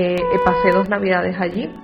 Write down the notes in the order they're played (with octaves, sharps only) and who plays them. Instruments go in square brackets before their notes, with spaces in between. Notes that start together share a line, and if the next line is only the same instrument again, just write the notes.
[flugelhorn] B4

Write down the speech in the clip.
pasé dos navidades allí.